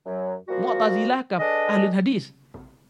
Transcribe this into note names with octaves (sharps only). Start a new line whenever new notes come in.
F#2 F#3
F3 G3 A#3 F#4
D4 G#4 A4 B4 D#5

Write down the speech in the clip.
มอตาซีละกับอาลุนฮะดีส